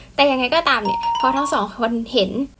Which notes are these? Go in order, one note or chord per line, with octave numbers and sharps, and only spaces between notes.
A#5
A#5
B5
A#5
C#6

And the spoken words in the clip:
แต่ยังไงก็ตามเนี่ย พอทั้งสองคนเห็น